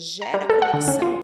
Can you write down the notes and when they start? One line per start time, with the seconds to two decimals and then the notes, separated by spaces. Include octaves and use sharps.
0.22 A#5
0.34 G3
0.50 A4
0.62 F#5
0.74 D3
0.88 C#4
1.02 F4